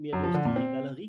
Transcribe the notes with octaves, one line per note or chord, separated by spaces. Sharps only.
F#2
F3
D3
A#2
C4